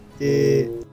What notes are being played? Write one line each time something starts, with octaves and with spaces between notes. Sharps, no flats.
A#2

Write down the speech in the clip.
て